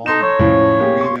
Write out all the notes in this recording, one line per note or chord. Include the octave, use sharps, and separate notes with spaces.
D#4 A4 C6 E7
C#5
A2 F3 C#4
A#3 G4 G#4
C6 C#6